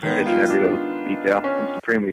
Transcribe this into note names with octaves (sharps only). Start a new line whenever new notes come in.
D#3 G#3 B3
F4
D4
C#4